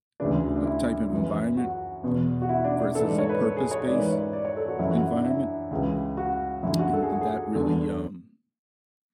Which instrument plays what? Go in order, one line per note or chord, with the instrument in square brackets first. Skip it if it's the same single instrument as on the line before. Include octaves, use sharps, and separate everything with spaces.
[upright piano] D2 C#3 E3 D4
D4
E4
F#2 E3
F#4
E2 B2
F#4
E4
D4
D4
G#2 E3 A4
D5
C#5
B4
A4
G#4
C#5
G#2 E3 D5
B4
C#5
D5
C#5
A4
F#4
F#2 E3 E4
F#4
E4
D4
E4
C#2 C#3 E3
F#4
F#2 D3 E4
F#4
A4
G#4
F#4
G#4
E2 D3 A4